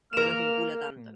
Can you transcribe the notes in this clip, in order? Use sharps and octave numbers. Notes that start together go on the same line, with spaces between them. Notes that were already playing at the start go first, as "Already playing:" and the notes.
A#3 A#4 F6 E7